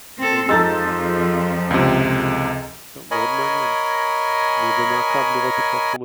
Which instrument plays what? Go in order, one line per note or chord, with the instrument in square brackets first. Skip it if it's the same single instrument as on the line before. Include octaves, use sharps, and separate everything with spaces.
[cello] C4 A4
[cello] F2 F3 [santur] G#3 D#4 A4 [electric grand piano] E6 A6
[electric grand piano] C#2 C3
[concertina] A#4 C#5 D#5 G#5 B5